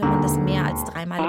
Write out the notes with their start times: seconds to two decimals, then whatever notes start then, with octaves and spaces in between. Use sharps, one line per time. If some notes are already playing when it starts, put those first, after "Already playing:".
0.02 E1 D#2 D3 A#5